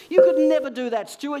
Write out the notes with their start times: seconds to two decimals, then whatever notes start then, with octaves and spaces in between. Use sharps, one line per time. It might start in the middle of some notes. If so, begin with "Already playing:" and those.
0.18 C5